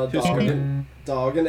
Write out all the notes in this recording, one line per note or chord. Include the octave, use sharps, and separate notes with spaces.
F3
C#3
G#3
C#3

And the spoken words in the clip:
Husker dagen, dagen